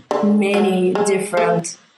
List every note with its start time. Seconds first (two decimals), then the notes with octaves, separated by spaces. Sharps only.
0.11 D3
0.54 F#3
0.95 G#3
1.37 A3